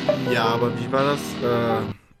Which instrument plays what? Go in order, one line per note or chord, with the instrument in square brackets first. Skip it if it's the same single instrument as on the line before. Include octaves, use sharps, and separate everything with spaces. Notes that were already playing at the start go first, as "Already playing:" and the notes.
Already playing: [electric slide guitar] C3 E3 G3 B3
[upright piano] D5
B4
A#4
[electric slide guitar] F#2 D#3 G3 A#3
[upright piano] G#4
G4
G4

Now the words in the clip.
Ja, aber wie war das? Äh,